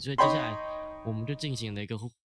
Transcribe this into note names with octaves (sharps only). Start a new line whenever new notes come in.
D#4 C#5 G5 B5 C6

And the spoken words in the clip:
所以接下来，我们就进行了一个。